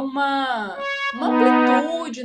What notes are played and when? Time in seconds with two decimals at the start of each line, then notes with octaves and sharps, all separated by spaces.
0.76 C#5
1.20 B3 D#4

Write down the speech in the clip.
uma uma amplitude